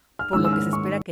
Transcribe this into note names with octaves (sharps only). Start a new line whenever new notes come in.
F6
G#2 D#3 G#3 C#4 E4 E6
E6
F6
C#6